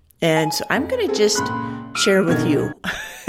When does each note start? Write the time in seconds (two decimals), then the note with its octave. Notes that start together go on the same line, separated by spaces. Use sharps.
0.37 G#5
0.75 F2
1.08 C4 G#4 A4
1.35 C#2 A#2 C#3 B5 C6 F#6
1.95 E6 F6 D7 D#7
2.27 G1 B2 D3 D#3 A#4 G#6